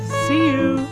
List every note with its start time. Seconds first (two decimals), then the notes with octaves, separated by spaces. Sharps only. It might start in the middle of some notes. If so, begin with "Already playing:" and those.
Already playing: G#3
0.12 C#5
0.58 F#3 C#4 E4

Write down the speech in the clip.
See you.